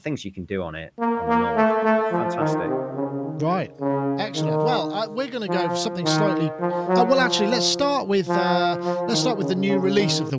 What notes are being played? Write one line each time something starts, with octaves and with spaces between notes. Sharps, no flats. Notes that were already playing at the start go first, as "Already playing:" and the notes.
A#3
A#3
A3
A3
F3
D#3
C3
C#3
D#3
C#3
D#3
F3
D#3
F3
F#3
F3
F3
F3
D#3
C#3
C#3
D#3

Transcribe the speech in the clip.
things you can do on it on a Nord, fantastic. Right. Excellent. Well, uh, we're going to go for something slightly. Uh, well, actually, let's start with uh, let's start with the new release of the